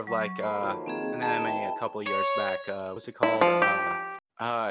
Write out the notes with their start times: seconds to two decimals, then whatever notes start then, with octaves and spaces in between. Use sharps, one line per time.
0.07 F#3 C#6
0.41 A#3 A4 C5 B5
0.62 D#3 F3 F#3
0.86 D#3 A#3 C4 G#4
1.22 B3 G#4 A5 A#5
1.44 E4 E5 G5
2.07 C#5
3.23 E4
3.41 F3
3.62 G4